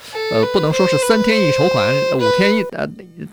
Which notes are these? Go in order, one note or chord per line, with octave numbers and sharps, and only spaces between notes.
A4
B4
C5
B4
C5
B4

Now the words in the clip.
呃，不能说是三天一筹款，五天一呃，